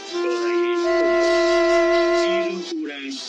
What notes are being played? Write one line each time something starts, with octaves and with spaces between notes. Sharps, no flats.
F4
E5